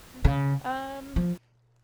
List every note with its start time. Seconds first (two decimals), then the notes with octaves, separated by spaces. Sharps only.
0.25 C#3
1.16 F3